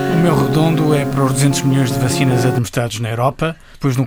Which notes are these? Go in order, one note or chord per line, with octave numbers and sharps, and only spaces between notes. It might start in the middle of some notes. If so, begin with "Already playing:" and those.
Already playing: C#3 F#4
G#3
C#3
G#3
C4
C#3
C#3
C#3
F3
C#3
C#3
F3
C#3 F#4